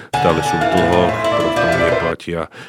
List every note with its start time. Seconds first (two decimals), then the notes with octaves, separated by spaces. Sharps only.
0.14 D3 G#5
0.29 D4
0.46 D3
0.61 E3 F5
0.77 A2
0.92 A2
1.09 C4 E5
1.24 E4
1.32 D5
1.40 E4
1.56 F3 D5
1.68 C3 E5
1.80 D5
1.88 B3 C5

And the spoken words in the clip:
Stále sú v dlhoch, prostom neplatia